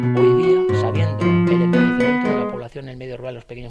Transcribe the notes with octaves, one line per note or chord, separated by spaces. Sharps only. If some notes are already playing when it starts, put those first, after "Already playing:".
Already playing: B2
F#4
F#4
G#2
G#2
F3
F3
B3
B3
G#3